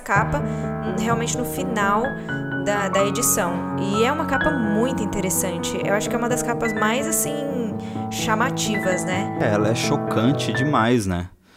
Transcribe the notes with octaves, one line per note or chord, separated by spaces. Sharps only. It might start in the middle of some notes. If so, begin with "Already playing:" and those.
D#2
A3
A3
F#3
D#2
D#3
F#3
A3
E3 G#6
C#3 F#6
C#3 F#6
F#2 E6
C#6
C#3 D#6
F#2
F#2
C#3
F#2 E6
F#2
F#6
E3 G#6
E3
F#2
E3
B3
B3
D#3
A3
D#3
D#3
B6
A3 A6
A3
D#3
F#2
A2
A2
E3
E3
A3
B6
A6
E3 B6
A2
E3
B2
A3
A3
B2
B2 A6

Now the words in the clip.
capa, realmente no final da, da edição. E é uma capa muito interessante. Eu acho que é uma das capas mais, assim, chamativas, né? É, ela é chocante demais, né?